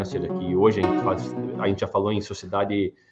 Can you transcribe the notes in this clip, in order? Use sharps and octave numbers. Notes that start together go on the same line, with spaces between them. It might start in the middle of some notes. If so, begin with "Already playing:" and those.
Already playing: F#3
C#3
F#3
C#3
F#3
F#3 D#4 F#4
B2
B2
B2
F#3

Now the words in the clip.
Ou seja, que hoje a gente, faz, a gente já falou em sociedade,